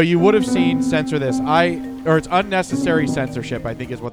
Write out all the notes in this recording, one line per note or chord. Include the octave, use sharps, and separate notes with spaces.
C4
B3
B3
C4
C4
C#3 C#4
C4
B3
C4
D#3 D#4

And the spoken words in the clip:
you would have seen censor this. I or it's unnecessary censorship. I think is what